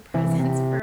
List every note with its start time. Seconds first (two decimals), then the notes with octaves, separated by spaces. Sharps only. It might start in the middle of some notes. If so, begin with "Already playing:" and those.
0.14 C3 E3
0.39 C3